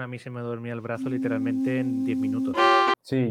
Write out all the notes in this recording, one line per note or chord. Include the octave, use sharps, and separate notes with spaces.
C4
F4 G4 C#5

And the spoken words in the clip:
a mí se me dormía el brazo literalmente en 10 minutos. Sí,